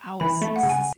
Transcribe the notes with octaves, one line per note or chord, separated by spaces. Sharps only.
E3 B5
A3
F#5
C#3
G#5